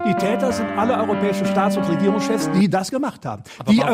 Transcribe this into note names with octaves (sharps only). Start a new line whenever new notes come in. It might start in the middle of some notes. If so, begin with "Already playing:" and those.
Already playing: F4
G3
G2
G2
G3
G3
C#4
C#4
D#3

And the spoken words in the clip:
Die Täter sind alle europäische Staats- und Regierungschefs, die das gemacht haben, Aber die warum?